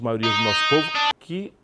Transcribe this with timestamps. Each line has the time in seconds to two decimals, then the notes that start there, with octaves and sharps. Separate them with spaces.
0.23 D#4
0.95 D4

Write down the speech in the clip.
maiorias do nosso povo que